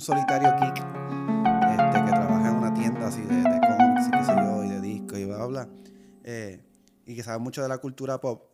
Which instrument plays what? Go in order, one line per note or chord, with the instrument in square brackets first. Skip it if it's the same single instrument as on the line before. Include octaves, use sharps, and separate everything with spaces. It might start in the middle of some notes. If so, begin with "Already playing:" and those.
[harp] C#4 [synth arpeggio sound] G5
[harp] C#4 [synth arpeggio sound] F#5
[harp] C#3 [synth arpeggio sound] F#5
[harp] F3 [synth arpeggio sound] F#5
[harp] F3
C#3
C#4
A3
[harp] F3 [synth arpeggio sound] F#5
[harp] F3 [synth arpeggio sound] F#5
[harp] C#3 [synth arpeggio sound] F5
[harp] A3 [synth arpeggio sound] F#5
[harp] F3 [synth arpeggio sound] F5
[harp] A3
F3
F3
A#2
A#2
A#2
B3
[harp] A#2 [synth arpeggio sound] E5
[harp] A#2 [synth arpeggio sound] F5
[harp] B3 [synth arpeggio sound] F#5
[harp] A#2 [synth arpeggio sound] F#5
[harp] C#3 [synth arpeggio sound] F#5
[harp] G3 [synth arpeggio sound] E5
[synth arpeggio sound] F5